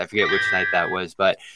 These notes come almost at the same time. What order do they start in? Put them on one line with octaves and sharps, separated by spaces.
A#6 D6 B6 G6 G#6